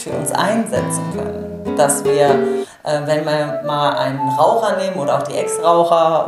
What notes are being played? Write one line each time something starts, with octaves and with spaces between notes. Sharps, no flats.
C3 D4
A2 E3 C4
F2 G#3
G#3 B3 C#4
G#4 A4 C#5 D5 F#5 G#5
A#3 C#4 D#4 G4 G#4 C5
E5
D5
D#5
A5
A#4
C#5
D5
A4
C#6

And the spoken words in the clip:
für uns einsetzen können. Dass wir äh, wenn wir mal einen Raucher nehmen oder auch die Ex-Raucher